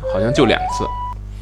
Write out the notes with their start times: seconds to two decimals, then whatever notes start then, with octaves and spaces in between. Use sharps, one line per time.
0.03 C5
0.14 C#5
0.25 D5
0.36 E5
0.42 G5
0.47 F#5
0.58 F#5
0.69 B5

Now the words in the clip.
好像就两次，